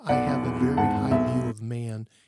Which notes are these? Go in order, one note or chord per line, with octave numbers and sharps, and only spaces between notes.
B1 D5 F#5
B1
E2
E2
G#2 F#5 A5
G#1
B1 E5